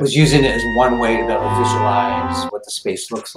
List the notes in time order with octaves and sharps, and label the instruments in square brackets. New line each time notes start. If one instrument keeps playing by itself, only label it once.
[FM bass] G1 [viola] A#5
[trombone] A#2 [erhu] A5
[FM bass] G#2 [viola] B3 G4 [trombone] F#4
[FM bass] F2 [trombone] C4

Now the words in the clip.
was using it as one way to be able to visualize what the space looks